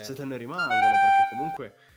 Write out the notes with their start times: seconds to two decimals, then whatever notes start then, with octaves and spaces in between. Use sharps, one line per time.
0.58 F6
0.70 F#5
0.82 G5
0.93 G5